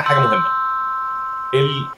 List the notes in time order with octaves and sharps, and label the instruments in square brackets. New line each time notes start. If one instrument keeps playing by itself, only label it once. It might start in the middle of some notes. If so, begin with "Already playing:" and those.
[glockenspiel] C6 E6 G6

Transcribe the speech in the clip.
حاجة مهمة ال...